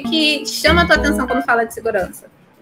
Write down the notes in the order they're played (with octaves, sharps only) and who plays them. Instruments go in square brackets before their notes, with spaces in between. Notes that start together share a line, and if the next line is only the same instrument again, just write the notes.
[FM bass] A#3 [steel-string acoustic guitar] G#4 A4
[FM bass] D#2 [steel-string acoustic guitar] D#3 F3 G#3 [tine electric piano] C#7
[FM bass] B1 [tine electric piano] G#3 [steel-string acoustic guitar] B3 B4 F#5
[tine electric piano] F5 G6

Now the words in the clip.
que chama a tua atenção quando fala de segurança?